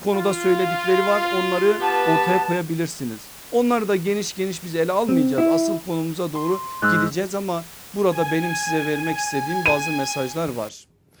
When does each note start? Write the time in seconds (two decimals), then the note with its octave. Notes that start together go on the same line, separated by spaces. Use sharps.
0.12 F4
1.80 B3 G4 B4 A5
5.09 C4
5.38 E4
6.35 C6
6.82 G#2 E6 F#6
8.09 G#5
9.66 D#7